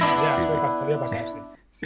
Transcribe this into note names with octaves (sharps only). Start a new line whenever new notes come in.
B3 D4 E4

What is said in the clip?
Ya, Sí, suele sí. pas- solía pasar, sí.